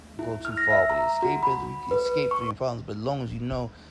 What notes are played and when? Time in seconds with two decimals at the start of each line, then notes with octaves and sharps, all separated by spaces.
0.19 E4
0.45 F6
0.57 A#6
0.71 E5
0.90 A#5
1.22 F#4
1.43 B5
1.91 B4
2.31 C#6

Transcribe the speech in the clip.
go too far with it. Escapism, you can escape from your problems, but as long as you know